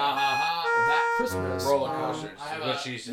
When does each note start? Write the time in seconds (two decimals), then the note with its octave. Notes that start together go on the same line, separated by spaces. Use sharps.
0.16 G#5
0.64 A#4
1.28 F#2
1.85 D#3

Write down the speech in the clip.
Ha ha ha! That Christmas, Roller um, coasters I have what a- she said.